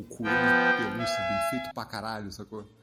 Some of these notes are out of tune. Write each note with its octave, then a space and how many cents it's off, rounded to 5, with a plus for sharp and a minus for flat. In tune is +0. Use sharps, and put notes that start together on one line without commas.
F3 -10 B3 +0 G5 +0
E5 +40 G#5 +0